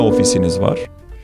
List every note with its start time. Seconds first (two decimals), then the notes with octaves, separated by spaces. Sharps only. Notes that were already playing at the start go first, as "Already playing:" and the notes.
Already playing: A#3 B3 D4
0.11 B3